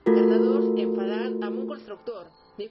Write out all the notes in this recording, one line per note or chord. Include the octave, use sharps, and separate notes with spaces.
A3 F4 F#4 A4 A#4